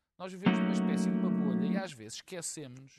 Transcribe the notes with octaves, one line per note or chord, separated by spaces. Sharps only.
F#3 A3 A#3 C#4 D#4 F#4